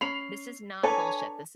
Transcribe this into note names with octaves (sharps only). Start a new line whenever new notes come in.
C#4 B5 C7 F7
D4 A4 B4 C#5 G#5 A#5